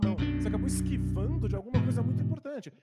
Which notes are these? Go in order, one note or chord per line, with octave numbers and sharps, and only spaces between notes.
G#2 G#3
B1 F#2 B2 D4
G#2 B2 E3